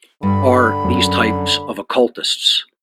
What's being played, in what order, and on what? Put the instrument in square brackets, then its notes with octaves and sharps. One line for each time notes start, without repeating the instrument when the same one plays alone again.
[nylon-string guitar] G2 [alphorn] D3 [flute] B5
[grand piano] F#2